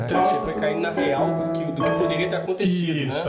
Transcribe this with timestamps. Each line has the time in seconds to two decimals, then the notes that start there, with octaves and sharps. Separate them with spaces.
0.13 A3 D4 G#4 A4 C#5 F#5 C#6
0.55 G#3 G#4
0.97 D4 F#4 C#5
1.17 E3 E4
1.39 E3 E4
1.80 E3 E4 A4 D5 A5 C#6
2.01 E3 E4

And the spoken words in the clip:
Então, Você esse- foi caindo na real do que, do que poderia ter acontecido, Isso,